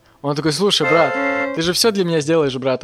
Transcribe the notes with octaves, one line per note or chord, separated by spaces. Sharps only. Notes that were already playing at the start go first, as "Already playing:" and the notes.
A4 C5 D#5 F5
C#4 C5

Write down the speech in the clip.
Он такой, слушай, брат, ты же все для меня сделаешь, брат.